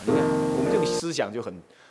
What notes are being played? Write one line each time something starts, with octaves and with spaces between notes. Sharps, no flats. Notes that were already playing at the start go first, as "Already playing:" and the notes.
F2 C3 D#3 A#3
F3 A#3 D4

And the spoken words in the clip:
你看。我们这种思想就很